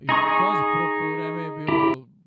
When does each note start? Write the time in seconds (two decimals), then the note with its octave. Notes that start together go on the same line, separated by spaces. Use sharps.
0.09 D#4 G#4 C#6 D#6
1.68 E4 G4